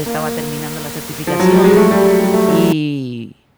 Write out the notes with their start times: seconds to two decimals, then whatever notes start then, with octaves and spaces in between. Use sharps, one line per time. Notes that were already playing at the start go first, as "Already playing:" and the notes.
0.06 A#3
1.27 F3
1.40 F#3
1.52 G3
1.64 G#3
1.77 A3
1.91 G3
2.05 F#3
2.20 G3
2.34 A3
2.48 F#3